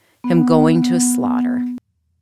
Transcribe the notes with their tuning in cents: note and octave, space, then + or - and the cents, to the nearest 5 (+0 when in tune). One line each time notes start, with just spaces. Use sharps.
B3 +0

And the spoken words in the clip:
him going to a slaughter.